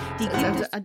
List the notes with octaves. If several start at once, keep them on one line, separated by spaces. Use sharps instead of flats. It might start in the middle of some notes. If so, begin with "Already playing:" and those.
Already playing: F1 F2 C#3
A1 G#2 E3 F#5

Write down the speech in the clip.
die also, gibt also, es.